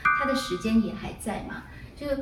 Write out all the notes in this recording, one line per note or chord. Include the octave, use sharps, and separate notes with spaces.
D6 D#6 F#6 G6 C7 D7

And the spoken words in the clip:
他的时间也还在吗？就